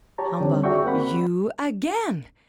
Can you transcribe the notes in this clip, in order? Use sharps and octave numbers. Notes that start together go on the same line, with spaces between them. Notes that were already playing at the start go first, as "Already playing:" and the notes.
G4 C#5 A5 A#5
D3 G3 C4 D4
F#4 G#4 D5 E5 G5 C#6
A#3 C4 F#5 B5